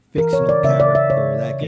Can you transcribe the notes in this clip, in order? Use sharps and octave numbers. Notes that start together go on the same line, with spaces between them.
E3 A#4
C#5
C#3
D5
C#3 E5
D5
C#3
E5
C#3 C#5